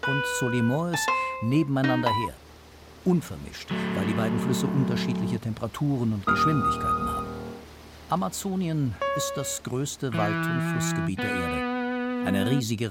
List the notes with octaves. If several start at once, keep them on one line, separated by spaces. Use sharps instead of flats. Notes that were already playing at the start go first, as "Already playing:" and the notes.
B4
A5
C5
D#4
B5
F#3 A3
D#1 D#6 F6
C#5
E3
B3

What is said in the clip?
und Solimoes nebeneinander her. Unvermischt, weil die beiden Flüsse unterschiedliche Temperaturen und Geschwindigkeiten haben. Amazonien ist das größte Wald- und Flussgebiet der Erde. Eine riesige